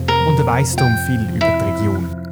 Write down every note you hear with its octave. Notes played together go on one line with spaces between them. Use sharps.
A#4
G5
E4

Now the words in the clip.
und er weiss darum viel über die Region.